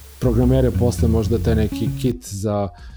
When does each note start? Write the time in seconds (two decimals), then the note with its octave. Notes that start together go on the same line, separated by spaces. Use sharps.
0.25 A#1
0.42 C2
0.74 F#2
0.98 E2
1.24 F1
1.46 D#2
1.72 C#4
1.86 C#3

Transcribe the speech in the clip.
programere posle možda taj neki kit za